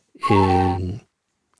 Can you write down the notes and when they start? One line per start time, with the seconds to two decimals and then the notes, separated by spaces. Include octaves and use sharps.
0.23 C#6
0.29 G#5
0.35 A#5
0.42 A5
0.48 G5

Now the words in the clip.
eh,